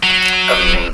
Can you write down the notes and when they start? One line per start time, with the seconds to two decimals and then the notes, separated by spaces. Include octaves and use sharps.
0.03 F#3